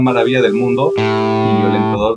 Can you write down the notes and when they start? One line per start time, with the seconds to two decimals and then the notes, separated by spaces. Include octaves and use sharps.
0.06 G4
0.98 A2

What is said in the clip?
maravilla del mundo y violentador